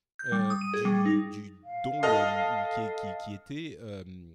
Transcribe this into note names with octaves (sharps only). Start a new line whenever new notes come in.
G6
G3
D#6
D#7
G#4
G3
D#4
F5
A4 D#5 F6